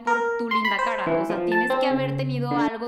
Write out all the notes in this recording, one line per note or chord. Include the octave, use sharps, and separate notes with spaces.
A#4
C6
B5
C5
E3
F3
A5
C4
C#3
D3